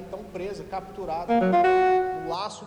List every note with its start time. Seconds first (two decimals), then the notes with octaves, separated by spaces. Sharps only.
1.29 A#3
1.41 F#3
1.52 F4
1.64 F#4